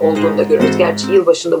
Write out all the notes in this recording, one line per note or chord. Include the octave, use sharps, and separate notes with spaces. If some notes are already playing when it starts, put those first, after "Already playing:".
Already playing: G#2
A2 G#3 D#4 G#4 C5
G#2 E3 C4 F#4 A4 C5
C4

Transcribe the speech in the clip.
olduğunu da görüyoruz. Gerçi yılbaşında